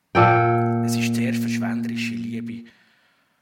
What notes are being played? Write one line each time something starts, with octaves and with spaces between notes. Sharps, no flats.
A#2 A4 G5